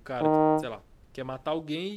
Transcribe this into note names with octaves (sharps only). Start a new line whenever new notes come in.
D#3